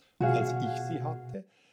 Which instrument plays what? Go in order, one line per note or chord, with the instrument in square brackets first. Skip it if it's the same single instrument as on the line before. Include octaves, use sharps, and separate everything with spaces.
[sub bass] B2 [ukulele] F#4 G#4 F5